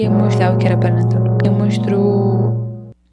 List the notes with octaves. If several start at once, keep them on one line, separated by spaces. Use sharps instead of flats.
A#2 F#3 G#3